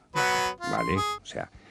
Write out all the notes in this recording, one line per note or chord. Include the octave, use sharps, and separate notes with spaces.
F#3 B3 B4
F4
C6
G#4